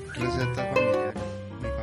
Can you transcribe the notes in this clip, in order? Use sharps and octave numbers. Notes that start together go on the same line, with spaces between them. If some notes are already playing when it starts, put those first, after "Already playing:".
F4
B2
G3
C5
F#4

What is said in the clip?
recetas familiares